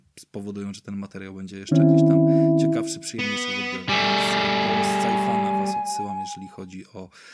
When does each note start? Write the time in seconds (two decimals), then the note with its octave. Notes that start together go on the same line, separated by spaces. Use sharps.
1.71 D#3 C4 C#4 E4
3.19 B3
3.89 G3 A3 G#5